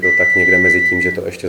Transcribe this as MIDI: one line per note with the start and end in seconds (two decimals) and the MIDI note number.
0.03 1.12 95